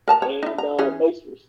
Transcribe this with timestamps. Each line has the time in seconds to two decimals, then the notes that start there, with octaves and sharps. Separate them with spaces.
0.08 A#4 A5 A#5
0.22 C#5
0.43 D#4 E4
0.58 A#5
0.79 E3 C#4 G#4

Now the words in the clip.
and uh, Macers.